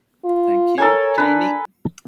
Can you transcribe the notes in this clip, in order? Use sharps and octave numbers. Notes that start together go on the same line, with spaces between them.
F4
A4 A#4 C#5 G#5
D4 B4